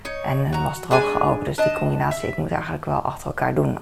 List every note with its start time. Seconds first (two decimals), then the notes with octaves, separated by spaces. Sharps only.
0.05 D#4 C#5
0.53 F#4 A#5
0.91 G#3 D4 G#5
1.58 D4 D#5 A5
2.11 E5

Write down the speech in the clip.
En een was drogen ook. Dus die combinatie, ik moet eigenlijk wel achter elkaar doen.